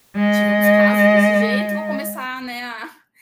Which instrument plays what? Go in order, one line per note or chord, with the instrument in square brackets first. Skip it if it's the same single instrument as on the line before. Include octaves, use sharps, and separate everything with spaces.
[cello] G#3 D#5